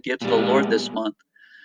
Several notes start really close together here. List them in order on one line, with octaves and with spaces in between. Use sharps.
A#2 G3 B3 G#3